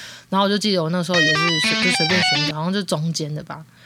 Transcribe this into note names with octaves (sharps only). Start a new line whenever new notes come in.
D#5
G4
B5
A3
B3
G5
G#2
F#5
D4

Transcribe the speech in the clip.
然后我就记得我那时候也是随就随便选一个，好像就中间的吧。